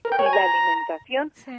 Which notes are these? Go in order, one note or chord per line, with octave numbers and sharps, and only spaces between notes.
A#4
G5
C#5
G#5
A#5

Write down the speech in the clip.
y la alimentación Sí.